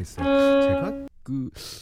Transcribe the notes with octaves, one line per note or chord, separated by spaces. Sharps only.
C#4